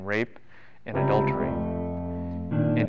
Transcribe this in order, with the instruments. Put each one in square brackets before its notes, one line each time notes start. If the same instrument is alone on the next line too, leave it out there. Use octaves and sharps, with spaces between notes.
[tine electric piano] C#2 C3 G3
[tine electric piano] F2 [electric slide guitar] A3
[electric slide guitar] A#2 D#3 D4